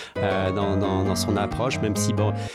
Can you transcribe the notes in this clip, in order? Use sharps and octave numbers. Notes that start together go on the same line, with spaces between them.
F#2 B4 D#5
A#4 C#5
D#3
A#4 C#5
F#2 B4 D#5
F#2 C#4 F4
F#2 A#3 C#4
A#3
F#3
A#3
D#3
F#2
G#2 G#3
G#2 A#3 C#4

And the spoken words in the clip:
euh, dans, dans, son approche, même si bon,